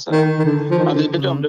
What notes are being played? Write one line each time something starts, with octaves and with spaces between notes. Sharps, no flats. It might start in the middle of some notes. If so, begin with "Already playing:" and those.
D#3
D#3
D3
F3
D#3
D3